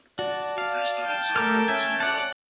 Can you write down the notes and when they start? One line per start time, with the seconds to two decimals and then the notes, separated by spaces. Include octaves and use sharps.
0.19 F#4 D5 A5
0.58 F5
1.06 G5 A5
1.36 A3 A4 A#4 D6 F6
1.68 C#4 E5 G#5
2.00 D5 F#5 A5